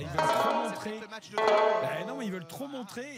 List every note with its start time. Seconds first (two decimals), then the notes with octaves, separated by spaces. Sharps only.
0.18 D#4
0.29 E4
0.40 C#4
0.50 D#4
1.38 A3
1.48 G#3
1.57 A3